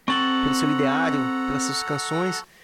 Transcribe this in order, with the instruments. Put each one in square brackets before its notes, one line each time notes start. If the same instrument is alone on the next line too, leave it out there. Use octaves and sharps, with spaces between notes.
[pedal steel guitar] C4 A5 [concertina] A4 F#5 A#5 [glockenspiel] C#6 F#7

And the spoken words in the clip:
pelo seu ideário, pelas suas canções,